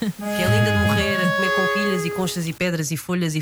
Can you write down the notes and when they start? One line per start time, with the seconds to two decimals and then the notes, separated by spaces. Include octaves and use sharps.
0.22 G#3 G#4
1.00 G#3 C#5
1.45 G#4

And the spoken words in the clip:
que é linda de morrer, a comer conquilhas e conchas e pedras e folhas e